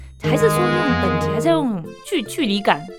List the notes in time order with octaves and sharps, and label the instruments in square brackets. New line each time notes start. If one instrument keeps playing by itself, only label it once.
[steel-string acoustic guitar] D#3 [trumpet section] G#3
[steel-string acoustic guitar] D#3
B3
B3
F2
D#3
D#3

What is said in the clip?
还是说用等级，还是要用距距离感？